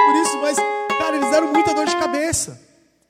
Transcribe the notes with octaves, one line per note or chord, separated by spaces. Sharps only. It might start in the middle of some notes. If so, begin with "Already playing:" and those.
Already playing: G#4 A5 B5
C#5
G#4
C#5
G#4
G#4
F4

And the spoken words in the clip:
por isso, mas, cara, eles deram muita dor de cabeça.